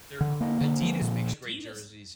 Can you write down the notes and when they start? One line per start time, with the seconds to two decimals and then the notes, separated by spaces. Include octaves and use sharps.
0.21 D3
0.41 A#3
0.61 D3
0.82 F3
1.02 A#2